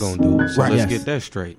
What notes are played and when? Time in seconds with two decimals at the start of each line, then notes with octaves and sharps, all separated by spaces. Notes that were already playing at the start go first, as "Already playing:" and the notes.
0.19 F2 D#3
0.39 F#6 G#6
0.67 C#4